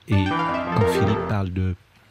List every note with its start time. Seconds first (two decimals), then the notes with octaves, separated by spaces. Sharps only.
0.12 D4 A5
0.26 G5
0.31 E3
0.39 F5
0.48 F2
0.54 E5
0.67 F3 A4
0.81 F2 A#4
0.95 G4
1.03 F1 A4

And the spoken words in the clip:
Et quand Philippe parle de